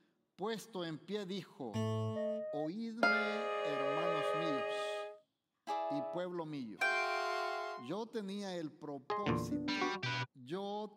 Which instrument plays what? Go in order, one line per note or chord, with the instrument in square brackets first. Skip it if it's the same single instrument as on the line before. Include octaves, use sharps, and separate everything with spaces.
[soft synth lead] A2 [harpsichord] A3
[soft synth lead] D#5
[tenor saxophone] G#4 [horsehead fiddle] C5 D5 [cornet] D#5 [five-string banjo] F5
[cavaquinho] E4 G#4 D5 E5
[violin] F#4 C6 [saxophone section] G#4 E5 F5 [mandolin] G5
[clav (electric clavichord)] G#4 D#5 [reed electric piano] C6
[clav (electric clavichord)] E2 A#2 D3
[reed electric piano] B3 D4
[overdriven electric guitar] G3
[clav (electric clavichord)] F#4
[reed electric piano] B2 [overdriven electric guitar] G4 B4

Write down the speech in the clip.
puesto en pie, dijo, Oídme, hermanos míos y pueblo mío, yo tenía el propósito, yo